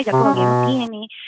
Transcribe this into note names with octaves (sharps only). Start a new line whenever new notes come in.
C3
C#4
B2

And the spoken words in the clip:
Ella todavía no tiene